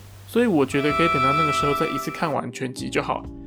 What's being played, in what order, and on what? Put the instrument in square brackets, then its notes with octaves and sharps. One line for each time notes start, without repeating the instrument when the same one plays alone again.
[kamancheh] E5 D6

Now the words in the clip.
所以我觉得可以等到那个时候再一次看完全集就好。